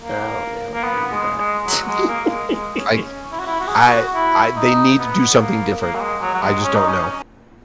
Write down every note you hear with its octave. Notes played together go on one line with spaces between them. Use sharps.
A#3
A#3
B3
G#3
G#3
F#3
G#3
A#3
G#3
G#3
C#4
C#4
E4
F#4
E4
F#4
G#4
F#4
F#4
E4
D#4
B3
A#3
A#3
F#3
G#3
F#3
F#3
G#3
C#4
D#4
C#4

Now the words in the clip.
Oh, no. I already did that. Like I I they need to do something different. I just don't know.